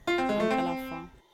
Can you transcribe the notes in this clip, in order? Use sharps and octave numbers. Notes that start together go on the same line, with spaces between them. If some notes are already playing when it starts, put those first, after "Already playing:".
F4
C4
G#3
A3
C4